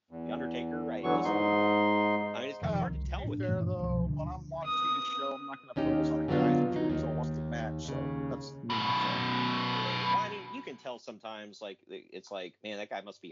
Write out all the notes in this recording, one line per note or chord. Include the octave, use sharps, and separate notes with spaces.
E2
E2 D3 E3 F#3 B3 C#6
G#2 D#4 C6
F1 C3 D#3 F3
C2
A2 D4
G2 A#2 E3 A3
C2 B2 D3 F3
D2 D3
D#6
D#2 C#4 D#4 G4
D3 F#3 B3 F4
F#3 D#4
D#2
D#2 C#3
F#2 B2